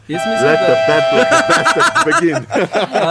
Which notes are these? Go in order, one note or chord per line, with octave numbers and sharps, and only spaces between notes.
E5 G5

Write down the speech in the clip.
Jaz mislim, Let da- the battle the bastards begin.